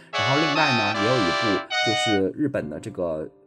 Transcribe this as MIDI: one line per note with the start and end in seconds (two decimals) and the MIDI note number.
0.14 0.53 68
0.14 0.53 73
0.14 0.53 74
0.14 0.53 76
0.14 0.53 78
0.56 0.93 61
0.56 0.93 76
0.56 0.93 79
0.56 0.93 81
0.56 0.93 87
0.95 1.63 64
0.95 1.63 65
0.95 1.63 67
0.95 1.63 74
1.71 2.15 75
1.71 2.15 78